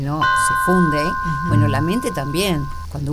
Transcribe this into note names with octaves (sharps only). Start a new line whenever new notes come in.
C6 F#6 G6